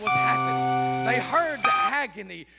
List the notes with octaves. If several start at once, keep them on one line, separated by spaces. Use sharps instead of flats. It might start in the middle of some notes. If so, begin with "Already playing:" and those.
C3 F#5 D6
G5 D#6